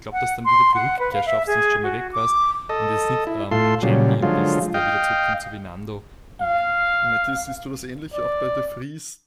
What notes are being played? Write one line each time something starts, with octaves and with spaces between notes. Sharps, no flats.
F#5
C6
F#5
B4
F5
E5
G#4
F#4
D6
A4 D#5
E4
A2 F4 A4 C6
A#2 C#3 F#3 G3
D3 F3 F#3 G#3 F4
D#5 F5 G5
F5
D5